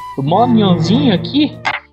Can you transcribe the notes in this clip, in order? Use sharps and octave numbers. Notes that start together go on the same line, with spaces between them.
F2 A#2 E3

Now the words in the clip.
mó minhonzinho aqui.